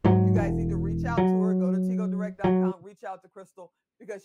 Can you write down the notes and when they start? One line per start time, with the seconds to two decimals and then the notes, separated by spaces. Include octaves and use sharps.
0.05 G#2 F#3
0.36 E1
1.18 F#3
2.44 F#3